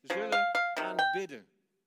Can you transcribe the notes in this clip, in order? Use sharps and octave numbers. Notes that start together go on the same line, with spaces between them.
C#3 F3
F5
F5
C3 D#3
G5